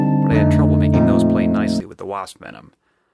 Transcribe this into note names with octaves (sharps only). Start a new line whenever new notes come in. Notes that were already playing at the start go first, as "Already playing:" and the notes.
Already playing: D3 G3 C4 D#4 A5
F2 D3 A3 D#4
A#2 F3 A3 C4 D#4